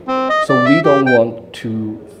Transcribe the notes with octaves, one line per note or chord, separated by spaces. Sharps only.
C4
D#5
D5
E5
G4
G5